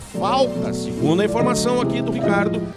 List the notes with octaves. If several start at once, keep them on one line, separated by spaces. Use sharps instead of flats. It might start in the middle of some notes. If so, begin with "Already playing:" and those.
B2 F#3 A3 D5
C#5
D5
B2 F#3 A3 D5
A2 F3 A3
D5
D3 F#3 A3 D#5
C3 E3 G#3
E5
A2 F3 G#3 D#5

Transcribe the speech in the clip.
falta, segundo a informação aqui do Ricardo,